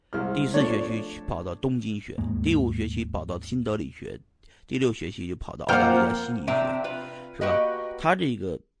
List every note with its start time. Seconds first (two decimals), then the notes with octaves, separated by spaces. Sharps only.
0.13 C2 G#3 F6
0.54 F3 A3 D4 C#5
2.18 D#2 G#2 G#3 A#3
5.69 F2 F3 A#3 F#5 G5 F6
6.47 C3 F3 C4 D4 E5 A#5
6.84 F4 B4
7.41 A#3 F#4 G4 B4 D#5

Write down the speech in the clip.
第四学期去跑到东京学，第五学期跑到新德里学，第六学期就跑到澳大利亚悉尼学。是吧？他这个